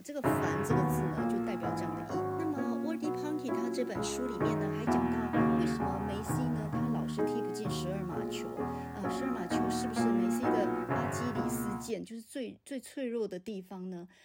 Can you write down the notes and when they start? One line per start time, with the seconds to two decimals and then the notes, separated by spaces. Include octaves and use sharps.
0.24 G#1 F#2 C#3 G#3 D#4
0.70 E1 D#2 D#3 F#3 B3
1.17 B1 A#2 A#3
1.63 A#1 G#2 E3
2.09 G#1 G#2 F#3 C#4 F#4
2.56 A#2 A#3 C#4
3.02 B2 F#3 B3
3.48 A#2 F#3 C#4 E4
3.95 C#2 C#3 G#3
4.40 F#2 D#3 G#3 D#4
4.87 E2 B2 F#3 A#3 E4
5.33 D#2 C#3 F#3 A#3 D#4
5.79 E1 E2 C#3
6.26 F#1 E2 D#3
6.72 D#2 D#3 A#3
7.18 B2 G#3 D#4 G#4
7.64 D#2 D#3 F#3
8.11 B1 A#2 G#3
8.57 E2 B2 G#3 C#4 G#4
9.04 A#1 A#2 F#3 C#4
9.50 E2 B2 A#3 D#4 F#4
9.96 B1 A#2 A#3
10.42 B1 A#2 F#3 B3 D#4
10.88 G#1 F#2 C#3
11.35 C#2 B2 A#3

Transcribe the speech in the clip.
这个“烦”这个字呢，就代表这样的意义。那么 Wordy Ponty 他这本书里面呢，还讲到为什么梅西呢，他老是踢不进十二码球 啊、呃？十二码球是不是梅西的阿基里斯腱，就是最最脆弱的地方呢？